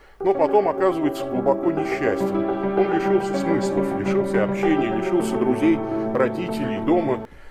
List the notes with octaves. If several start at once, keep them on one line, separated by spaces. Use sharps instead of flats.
G4
C#4
G4
C#4
G4
E4
G4
C#4
G3
E4
E4
G4
G4
C#4
G3
E4
G4
G3
G4
G4
G3
G3
C#4
G3
G3
G3
G3
G3
G3
G3
G3
G4
E4
F#3
F#3
A3
A3
A2
A3
E4
E4
A2
A3
E4
A3
E4
A3
A3
A2